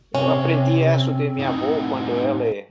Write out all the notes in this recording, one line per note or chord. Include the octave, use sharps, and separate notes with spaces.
C3 C4 C#4
A2 D#4